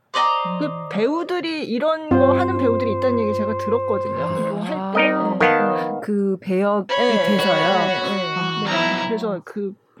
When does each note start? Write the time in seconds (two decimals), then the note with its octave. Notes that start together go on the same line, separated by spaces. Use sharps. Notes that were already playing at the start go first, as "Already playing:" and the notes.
0.14 C5 D5 D#5 A#5
2.11 G2 C4 F4 C5
4.95 D#4 A#4 D#5
5.40 D#3 B3 A#4 F5 A5
6.89 C#5 B5
7.39 F#4
8.66 B1 E4 A#5